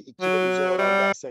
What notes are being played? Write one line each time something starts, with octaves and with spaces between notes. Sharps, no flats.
F#3
G3